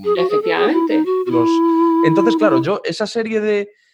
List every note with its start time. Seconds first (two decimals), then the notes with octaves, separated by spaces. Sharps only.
0.04 G#4
0.16 F#4
0.30 G#4
0.42 A4
0.55 G#4
0.68 D#4
0.72 E4
0.89 D#4
1.05 F#4
1.26 F#4
1.31 E4
2.39 D#4
2.49 E4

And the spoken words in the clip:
Efectivamente. los... Entonces, claro, yo esa serie de,